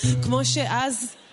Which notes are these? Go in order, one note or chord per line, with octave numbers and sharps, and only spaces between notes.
B2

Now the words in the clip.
כמו שאז